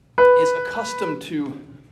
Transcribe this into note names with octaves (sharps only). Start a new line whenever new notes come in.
B4